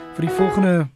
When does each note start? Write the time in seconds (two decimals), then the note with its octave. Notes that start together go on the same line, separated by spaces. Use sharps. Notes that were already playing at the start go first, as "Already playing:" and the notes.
Already playing: E3 B3 E4
0.27 F#4
0.38 G#4